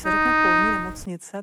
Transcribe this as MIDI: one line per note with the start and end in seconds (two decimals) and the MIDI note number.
0.05 1.00 63